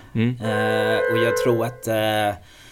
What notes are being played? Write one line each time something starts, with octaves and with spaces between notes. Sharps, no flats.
A4 B4 C5